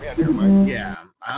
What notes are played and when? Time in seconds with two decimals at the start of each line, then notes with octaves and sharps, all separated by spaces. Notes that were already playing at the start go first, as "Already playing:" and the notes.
0.17 E4
0.23 D#3
0.28 D#4
0.33 B3
0.38 G3